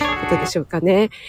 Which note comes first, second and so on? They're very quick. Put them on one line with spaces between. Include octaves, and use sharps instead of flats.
D4 C#5 G#4 A4 F#4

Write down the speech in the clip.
ことでしょうかね。